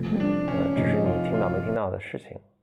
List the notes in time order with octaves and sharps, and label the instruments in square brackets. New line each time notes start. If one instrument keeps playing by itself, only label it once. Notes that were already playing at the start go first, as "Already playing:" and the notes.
Already playing: [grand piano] C3 F3 A3
[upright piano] D4
C#4
[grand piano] C3 F3 A3 [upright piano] D#4
[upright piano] F4
F4